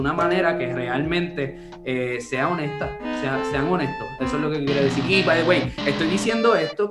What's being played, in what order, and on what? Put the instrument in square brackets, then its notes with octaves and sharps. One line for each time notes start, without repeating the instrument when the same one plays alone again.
[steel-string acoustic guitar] F3 D#5
[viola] C5
G#4
B3 D#4
C4 A4
A5
B3 C4
[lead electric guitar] F3 A3
F2 B2
B2 D#4
G#3 D4
D5